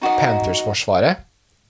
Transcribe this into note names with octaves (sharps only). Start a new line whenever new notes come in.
D#4 F#4 D#5